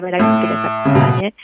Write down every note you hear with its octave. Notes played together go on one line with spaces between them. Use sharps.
A2
C#3
B2